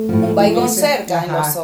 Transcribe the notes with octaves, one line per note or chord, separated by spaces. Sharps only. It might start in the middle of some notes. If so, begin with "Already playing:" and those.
Already playing: A3
A2 F3
A3
A#3